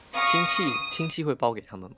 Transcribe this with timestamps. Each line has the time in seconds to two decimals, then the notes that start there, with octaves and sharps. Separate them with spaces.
0.13 F5 C#6 D#6 A#6
0.66 D#6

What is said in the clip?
亲戚亲戚会包给他们吗？